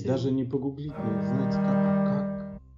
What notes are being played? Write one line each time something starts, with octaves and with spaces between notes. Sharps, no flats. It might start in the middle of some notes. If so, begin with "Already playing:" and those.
D#3 G3